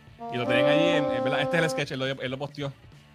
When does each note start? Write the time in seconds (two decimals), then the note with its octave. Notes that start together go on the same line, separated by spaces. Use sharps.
0.20 A#3
0.46 C4 D4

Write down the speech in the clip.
y lo tenían allí, en, ¿verdad? Este es el sketch, él lo, posteó